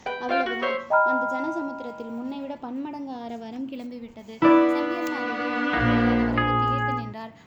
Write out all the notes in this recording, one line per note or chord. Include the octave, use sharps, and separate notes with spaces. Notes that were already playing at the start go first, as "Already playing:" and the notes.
B4 G5
F4 C5 F5 G5
F#4
C5 C#5 E5
D#5 G5 A#5 B5 F6
B3 D4 E4 D5
A#1 A#3
G#4